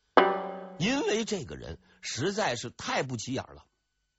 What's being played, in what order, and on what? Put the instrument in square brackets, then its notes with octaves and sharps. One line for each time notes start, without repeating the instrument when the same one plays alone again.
[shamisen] F#3 G3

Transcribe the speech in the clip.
因为这个人实在是太不起眼了。